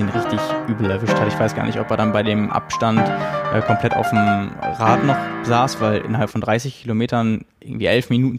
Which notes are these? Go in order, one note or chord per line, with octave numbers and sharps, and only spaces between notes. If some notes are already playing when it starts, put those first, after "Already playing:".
Already playing: D2 C3 D#3
F4
D#4
D#4
D#4
A#4
D#2 D#3 G3 C5
D5
D#5
D6
C6
D#2 D3 G3 G5
F5
D#5
D5
D5
D#5
F5
G5
F5
F5
F5
G5
A1 A2 G3 G5
F5
D5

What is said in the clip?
ihn richtig übel erwischt hat. Ich weiß gar nicht, ob er dann bei dem Abstand äh, komplett auf dem Rad noch saß, weil innerhalb von 30 Kilometern irgendwie elf Minuten